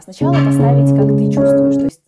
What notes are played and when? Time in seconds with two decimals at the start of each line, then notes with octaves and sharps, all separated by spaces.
0.21 C#3
0.59 C#3
0.98 G#3
1.37 C#4